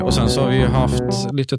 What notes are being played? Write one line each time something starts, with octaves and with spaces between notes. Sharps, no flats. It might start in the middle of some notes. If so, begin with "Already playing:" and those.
Already playing: F#3
C#2
B2
G3
C#2
C#2
B2
G3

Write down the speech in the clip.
Och sen så har vi haft lite